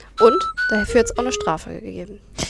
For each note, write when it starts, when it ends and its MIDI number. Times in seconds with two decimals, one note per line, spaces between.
0.18 0.50 88
0.57 0.83 90
0.88 1.12 70
1.15 1.49 68